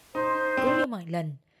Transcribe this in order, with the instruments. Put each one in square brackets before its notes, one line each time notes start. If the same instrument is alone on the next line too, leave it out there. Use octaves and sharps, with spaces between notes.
[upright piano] D#4 [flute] C5
[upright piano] C4
D4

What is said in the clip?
Cũng như mọi lần,